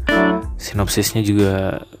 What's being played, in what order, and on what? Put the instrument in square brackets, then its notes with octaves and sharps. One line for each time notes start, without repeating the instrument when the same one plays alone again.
[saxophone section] F#3 A3 E4 [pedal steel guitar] D4 D5